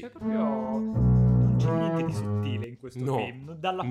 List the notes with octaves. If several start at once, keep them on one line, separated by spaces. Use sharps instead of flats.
A3
B1
E3
G#2